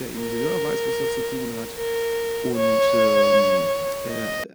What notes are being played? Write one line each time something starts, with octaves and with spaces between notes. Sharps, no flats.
A#4
A#4
C#5
D#5